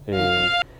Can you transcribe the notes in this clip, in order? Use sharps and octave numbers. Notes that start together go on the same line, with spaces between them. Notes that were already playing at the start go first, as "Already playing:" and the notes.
F5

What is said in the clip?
Eh,